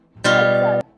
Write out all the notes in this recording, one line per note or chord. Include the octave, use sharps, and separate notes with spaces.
B2 G3 F4